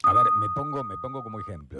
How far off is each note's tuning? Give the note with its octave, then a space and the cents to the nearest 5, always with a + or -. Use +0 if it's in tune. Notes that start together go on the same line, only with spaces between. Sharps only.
D#6 -10